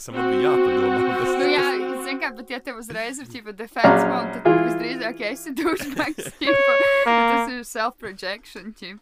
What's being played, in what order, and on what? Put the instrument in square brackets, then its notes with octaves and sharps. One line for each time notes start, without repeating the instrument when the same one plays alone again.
[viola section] C4 F#4
[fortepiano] A#1 F#3 C#4 D5 F5 A#5
E3 F4 G#4
[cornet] C#5
A#3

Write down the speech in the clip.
man bija jāpadomā. Tas, Nu, jā, zinu, kā, bet, ja tev uzreiz ir ķipa defense mode, tad visdrīzāk ja esi dušbēks, ķipa. Nu, tas ir self-projection.